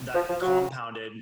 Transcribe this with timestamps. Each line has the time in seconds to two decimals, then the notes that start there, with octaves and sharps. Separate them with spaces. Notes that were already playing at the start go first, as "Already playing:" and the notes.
0.15 F3
0.28 F3
0.42 F#3